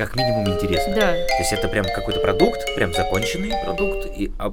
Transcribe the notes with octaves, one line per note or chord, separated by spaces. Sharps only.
D#5 G5
G#4
C#5 F5
C5 B6
E5 G5 C7
A#4
D5 F5
A4
C#5 F5
G#4 C#7
C#5 F#5
C#7
A#4 C7
D5 G5
G4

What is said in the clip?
как минимум интересно. Да. То есть это прям какой-то продукт, прям законченный продукт, и